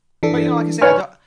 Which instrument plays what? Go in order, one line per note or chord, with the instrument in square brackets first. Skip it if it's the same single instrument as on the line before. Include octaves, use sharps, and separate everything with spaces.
[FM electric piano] E3 D4 A4
[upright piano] B4 C#5 [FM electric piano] G#5 C#6 F6